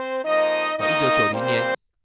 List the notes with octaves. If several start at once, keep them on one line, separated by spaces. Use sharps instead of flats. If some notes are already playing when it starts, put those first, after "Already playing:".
Already playing: C4 C5
F2 F3 A#3 D#4 D#5
F2 D#3 A#3 D#4 D#5
A#2 G3 A#3 C4 C5